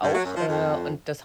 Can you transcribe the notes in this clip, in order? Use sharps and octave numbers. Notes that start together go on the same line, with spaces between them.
G2
F#3
F#2
F3
F2